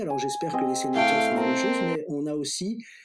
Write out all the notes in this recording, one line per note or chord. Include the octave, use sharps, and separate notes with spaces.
G#5
C4 G#4 D#5
A2 A3 F5 G5
C4 A4 A#4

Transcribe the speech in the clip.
Alors j'espère que les sénateurs font la même chose, mais on a aussi